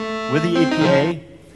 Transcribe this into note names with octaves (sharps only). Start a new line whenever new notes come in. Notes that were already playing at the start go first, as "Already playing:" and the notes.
Already playing: A3
C4
D#4
D#3
F3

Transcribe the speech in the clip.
with the EPA